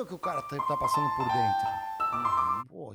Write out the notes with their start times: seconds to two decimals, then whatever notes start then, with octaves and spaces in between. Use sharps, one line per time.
0.23 D6
0.59 C6
0.84 C6
0.94 A5
1.20 A5
1.29 G5
1.65 A5
2.00 E6
2.13 D6
2.25 C6
2.37 D6